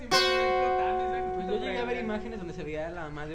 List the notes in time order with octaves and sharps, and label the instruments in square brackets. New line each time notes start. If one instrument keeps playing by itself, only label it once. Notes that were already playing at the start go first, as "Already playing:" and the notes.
[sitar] F#4 C5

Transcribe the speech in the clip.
y un balón ahí flotando. Y se Pues yo llegué a ver imágenes donde se veía a la mamá de